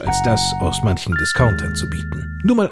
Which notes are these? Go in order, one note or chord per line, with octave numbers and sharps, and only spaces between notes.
F#1 F#5 A#5
F6 A6
D#2 G#3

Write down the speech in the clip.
als das aus manchen Discountern zu bieten. Nur mal